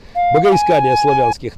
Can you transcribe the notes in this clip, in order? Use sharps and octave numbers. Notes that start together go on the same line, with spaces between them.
F5
F5
G#5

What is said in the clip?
Богоискание славянских